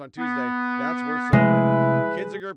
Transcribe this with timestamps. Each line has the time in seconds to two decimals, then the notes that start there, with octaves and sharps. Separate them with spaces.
0.19 B3
1.33 C3 G#3 A3 E4 B4